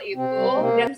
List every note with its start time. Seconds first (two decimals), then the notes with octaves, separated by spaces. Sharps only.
0.15 C3 C4
0.37 G3
0.54 G#3
0.59 C3 A#3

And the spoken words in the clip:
itu dan